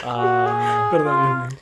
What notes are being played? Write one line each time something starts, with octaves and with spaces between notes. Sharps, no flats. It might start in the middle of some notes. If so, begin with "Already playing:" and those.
F#4
G#4
F4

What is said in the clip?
ah, Perdónenme